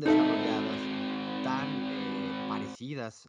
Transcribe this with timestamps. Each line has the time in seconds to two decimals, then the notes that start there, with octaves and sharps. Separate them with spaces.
0.06 G#2 C4 D#4 A4 E5